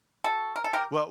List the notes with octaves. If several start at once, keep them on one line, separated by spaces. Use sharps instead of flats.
F#4 A4
A#4
A4
G4 A#4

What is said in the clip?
Well,